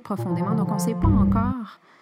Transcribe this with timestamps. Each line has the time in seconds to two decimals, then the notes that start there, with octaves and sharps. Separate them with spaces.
0.18 A#2
0.29 F3
0.40 F3
0.51 D3
0.61 F3
1.03 G2